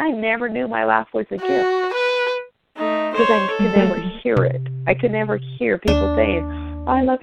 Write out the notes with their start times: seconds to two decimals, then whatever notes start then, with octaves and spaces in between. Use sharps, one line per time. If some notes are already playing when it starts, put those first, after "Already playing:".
1.41 F#4
1.94 B4
2.77 A3 D#4
3.14 C5 C#5
3.50 A4
4.36 C3
5.88 D#2 D4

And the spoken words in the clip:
i never knew my laugh was a gift because I could never hear it. I could never hear people saying, oh, "I love